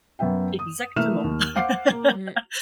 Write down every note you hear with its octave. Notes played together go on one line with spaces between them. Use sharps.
F#2 B3 E5 G5
D#6
E3 A3 A#3 E5 F6 E7
D#2
C5 F5 F#5 D6 C7
A#3